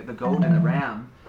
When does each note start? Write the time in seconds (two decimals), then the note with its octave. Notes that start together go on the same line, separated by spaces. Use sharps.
0.25 F#3
0.34 F3
0.42 E3
0.51 D#3